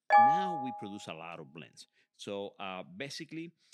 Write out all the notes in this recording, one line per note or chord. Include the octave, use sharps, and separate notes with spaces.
D#5 G#5 D6